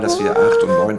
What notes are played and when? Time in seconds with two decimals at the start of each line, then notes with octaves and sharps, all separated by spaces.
0.03 F4
0.14 F#4
0.19 G#4
0.34 A#4
0.66 C5